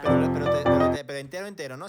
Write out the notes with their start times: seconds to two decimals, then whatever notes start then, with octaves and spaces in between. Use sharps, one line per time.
0.05 F2 C3 F3 D5
0.46 D5
0.65 F2 C3 F3 D5
0.80 D#5